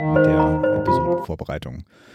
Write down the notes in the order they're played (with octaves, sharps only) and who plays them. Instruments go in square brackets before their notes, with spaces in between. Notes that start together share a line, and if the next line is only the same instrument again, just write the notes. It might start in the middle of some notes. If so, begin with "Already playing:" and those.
Already playing: [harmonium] D#3 [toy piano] F5
[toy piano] C5
A#5
[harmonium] G#2 [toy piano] C5
[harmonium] C3
[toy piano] F4
[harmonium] F3